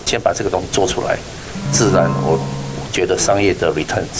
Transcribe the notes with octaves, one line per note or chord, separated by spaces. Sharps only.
G3
C#3
G#3
C4
A#3